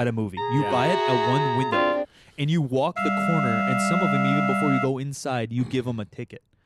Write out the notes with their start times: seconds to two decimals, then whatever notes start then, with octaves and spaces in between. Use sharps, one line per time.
0.38 G#4 A#5
0.67 F#4 E5
1.72 C4 D4 F4
2.96 G3 E5 F5